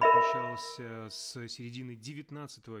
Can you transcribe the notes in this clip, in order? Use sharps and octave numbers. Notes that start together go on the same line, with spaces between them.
A#4 E5 B5